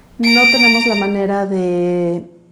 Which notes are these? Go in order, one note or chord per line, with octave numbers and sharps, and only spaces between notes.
A#5 D7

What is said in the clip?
no tenemos la manera de,